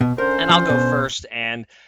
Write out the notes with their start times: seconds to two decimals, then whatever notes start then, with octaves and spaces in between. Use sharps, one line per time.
0.01 B2
0.18 D3 C#4 A#4 C5
0.49 F3
0.70 B2